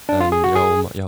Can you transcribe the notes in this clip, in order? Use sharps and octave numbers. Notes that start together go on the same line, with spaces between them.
D4
F4
G#4
F#4
G#4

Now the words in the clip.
en já, og já,